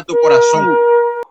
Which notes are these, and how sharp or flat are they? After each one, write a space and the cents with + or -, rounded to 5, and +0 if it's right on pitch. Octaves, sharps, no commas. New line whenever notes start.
A#4 +30